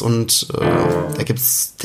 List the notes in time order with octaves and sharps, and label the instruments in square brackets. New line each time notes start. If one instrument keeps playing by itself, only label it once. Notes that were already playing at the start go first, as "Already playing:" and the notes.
[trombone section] F2 [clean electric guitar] D3 D#3 A3